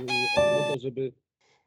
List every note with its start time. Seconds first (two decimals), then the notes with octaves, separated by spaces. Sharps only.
0.09 G#5
0.37 D5 A5